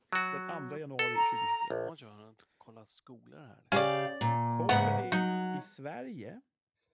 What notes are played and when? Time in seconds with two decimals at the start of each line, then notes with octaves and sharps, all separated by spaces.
0.13 F#3 F#4
0.99 A4
1.15 A#5
1.70 A#1
3.72 C#3 C#4 G4 D5 F5
4.21 A#2
4.69 E2 G#2 C#3 B3 F#5
5.12 F#3 D#4